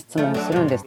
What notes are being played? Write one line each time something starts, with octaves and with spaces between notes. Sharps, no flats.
F3 A3
F#3 D4
G2 C3
G2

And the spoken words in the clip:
質問をするんです。